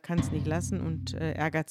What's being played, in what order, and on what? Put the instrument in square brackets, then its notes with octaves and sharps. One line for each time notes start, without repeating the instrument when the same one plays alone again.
[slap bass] C2 F#2 C3 B3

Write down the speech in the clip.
kann es nicht lassen und äh, ärgert